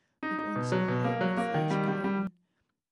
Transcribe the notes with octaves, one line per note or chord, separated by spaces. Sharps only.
D#4
D#4
B2
F#3
B2
A#3
F#3
A#3
D#3
G3
G3
G3